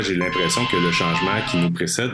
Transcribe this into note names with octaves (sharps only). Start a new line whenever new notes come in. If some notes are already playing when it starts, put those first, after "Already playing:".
C6
C#4
F#3
D#3
C#3
D#3
C#3
C#3
C3 A5
G#5
C#3 E5
C#3 D#5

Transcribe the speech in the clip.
j'ai l'impression que le changement qui nous précède,